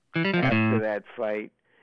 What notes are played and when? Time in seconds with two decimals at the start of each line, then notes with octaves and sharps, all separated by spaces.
0.16 E3
0.25 G3
0.34 F3
0.43 C3
0.51 A2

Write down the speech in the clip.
after that fight,